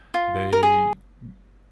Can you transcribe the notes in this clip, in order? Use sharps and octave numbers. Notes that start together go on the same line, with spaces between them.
F4
A#4
G#4